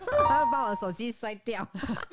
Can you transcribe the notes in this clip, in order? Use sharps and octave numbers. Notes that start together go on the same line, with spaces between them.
D5
D6
A#5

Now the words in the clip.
他会把我的手机摔掉。